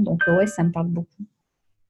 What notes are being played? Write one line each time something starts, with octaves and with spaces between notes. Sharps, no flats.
D5 D#6 G6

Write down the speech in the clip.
Donc, ouais, ça me parle beaucoup.